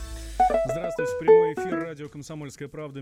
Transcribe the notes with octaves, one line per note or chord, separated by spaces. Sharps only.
F#5
D5
E5
E5
E5
B4
A4
F#4
E4